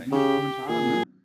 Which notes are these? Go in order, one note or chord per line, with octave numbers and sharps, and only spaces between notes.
C#3 G4
A#2 G#4